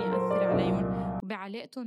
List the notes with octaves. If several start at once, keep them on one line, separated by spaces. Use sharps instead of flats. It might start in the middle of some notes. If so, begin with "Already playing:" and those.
Already playing: A#2 F#3 A4 A#4
C5
D5
C2 A#2 F#3 D#5